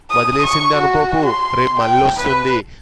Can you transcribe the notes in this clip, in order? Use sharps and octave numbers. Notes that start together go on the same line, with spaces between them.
D#6
C#6
F#4
C6
G5
B4